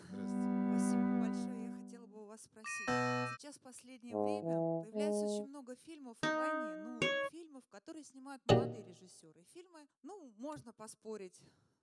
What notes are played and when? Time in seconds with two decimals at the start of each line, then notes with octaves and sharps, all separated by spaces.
0.11 G3 B3
2.64 D6 A#6 D#7
2.88 B2 E6 G6 A#6
4.13 G#2
4.43 E3
4.95 G#3
6.23 D#4
7.02 C#5
8.49 A#2 D#3 F#3 D4 G4